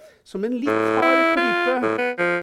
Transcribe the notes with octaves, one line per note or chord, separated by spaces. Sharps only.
A2
E4
F4
A2
B3
F3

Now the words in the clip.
som en litt hard klype